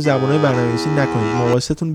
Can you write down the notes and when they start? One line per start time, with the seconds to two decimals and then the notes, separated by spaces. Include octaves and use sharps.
0.04 F#2
0.10 G#2
0.52 E2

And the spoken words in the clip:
زبانهای برنامه‌نویسی نکنید. مقایستون